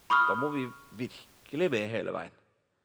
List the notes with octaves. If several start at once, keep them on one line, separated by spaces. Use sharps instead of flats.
B5 C#6 D#6 F6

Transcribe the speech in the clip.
Da må vi virkelig be hele veien.